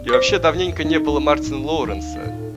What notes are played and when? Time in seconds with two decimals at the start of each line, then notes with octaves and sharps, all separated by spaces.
0.09 C5 D6
0.85 D#4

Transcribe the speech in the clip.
И вообще давненько не было Мартина Лоуренса.